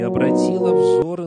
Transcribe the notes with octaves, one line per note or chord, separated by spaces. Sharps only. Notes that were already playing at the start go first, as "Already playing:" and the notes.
Already playing: A#2 F#3
B3 D#4
F#4 A#4